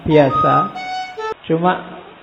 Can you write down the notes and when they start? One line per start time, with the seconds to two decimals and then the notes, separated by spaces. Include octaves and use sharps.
0.10 A#5
0.29 D#6
0.75 F#5
1.17 A4